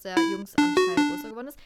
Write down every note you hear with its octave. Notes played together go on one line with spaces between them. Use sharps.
E4
D4
F#4
D4